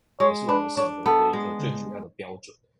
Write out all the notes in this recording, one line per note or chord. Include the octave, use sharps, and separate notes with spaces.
G#3 C#5
D4 B4
D4 C#5
B3 A4
G#3